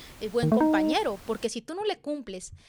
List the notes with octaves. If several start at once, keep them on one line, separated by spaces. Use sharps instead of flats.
D#3
A3
D#4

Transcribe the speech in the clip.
eh, buen compañero, porque si tú no le cumples